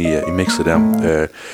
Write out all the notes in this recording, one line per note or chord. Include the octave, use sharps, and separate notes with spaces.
D#5
C#5
A#3
A2
F5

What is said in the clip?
i, uh, i mixet der. Uh,